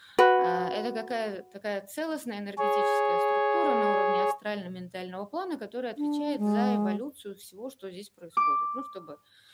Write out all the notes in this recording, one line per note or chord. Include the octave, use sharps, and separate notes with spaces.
F#4 B4
G#4 C#5
D4
G#3
D6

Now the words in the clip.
А, это какая такая целостная энергетическая структура на уровне астрально-ментального плана, которая отвечает за эволюцию всего, что здесь происходит. Ну, чтобы